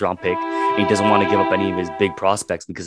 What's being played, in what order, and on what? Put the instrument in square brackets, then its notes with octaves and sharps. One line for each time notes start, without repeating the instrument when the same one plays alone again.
[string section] E4 G4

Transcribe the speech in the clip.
round pick and he doesn't want to give up any of his big prospects because